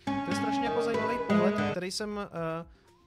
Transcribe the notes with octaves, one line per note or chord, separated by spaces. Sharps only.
C#4
C#4
D#3
B4
G#3
D3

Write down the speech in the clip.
To je strašně jako zajímavý pohled, který jsem uh,